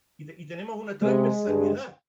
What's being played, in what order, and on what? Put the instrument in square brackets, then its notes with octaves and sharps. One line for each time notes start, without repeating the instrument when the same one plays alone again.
[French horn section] C3 [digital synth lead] G#3
[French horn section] G2